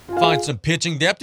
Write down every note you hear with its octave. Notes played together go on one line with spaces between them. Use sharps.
F4 G#4 F5 G#5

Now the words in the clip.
find some pitching depth.